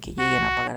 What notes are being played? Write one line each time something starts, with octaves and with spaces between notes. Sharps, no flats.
F#4